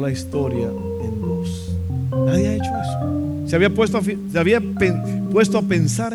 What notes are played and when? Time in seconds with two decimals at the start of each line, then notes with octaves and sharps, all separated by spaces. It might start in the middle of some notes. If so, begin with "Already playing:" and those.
Already playing: C4 C5
0.10 F2
0.33 F2 C4 C5
0.44 A4
0.55 G3 A#4
0.78 F2 A#4
1.00 F2 A4
1.22 F3 A#4
1.45 F2
1.68 F2
1.90 C3
2.12 C3 C4 C5
2.35 F2
2.57 F2 G5
2.74 F5
2.80 C3
2.88 D#5
3.01 F2 D4 D5
3.24 D3
3.47 F2
3.69 G3
3.91 G3
4.14 G3
4.36 F2
4.59 G3
4.77 F5
4.81 A#2 D#4 D#5
5.04 G3
5.26 G3
5.49 G3
5.71 A#2